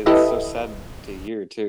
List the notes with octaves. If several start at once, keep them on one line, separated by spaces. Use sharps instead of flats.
E4 G4 A4 B4 D#5 E5